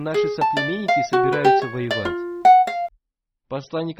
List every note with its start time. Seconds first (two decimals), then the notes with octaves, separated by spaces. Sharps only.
0.14 G#4
0.41 A5
0.57 D5
0.88 F5
1.13 F#4
1.32 B4
1.45 G4
1.62 C#5
1.91 D5
2.05 F4
2.45 F#5
2.67 F5